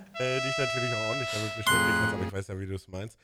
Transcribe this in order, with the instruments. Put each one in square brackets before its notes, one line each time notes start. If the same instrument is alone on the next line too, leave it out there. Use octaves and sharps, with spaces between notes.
[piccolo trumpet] E5
[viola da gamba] F2 A2 G#4 [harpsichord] C6 [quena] F#6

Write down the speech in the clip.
äh, dich natürlich auch ordentlich damit beschäftigen kannst. Aber ich weiß ja, wie du es meinst.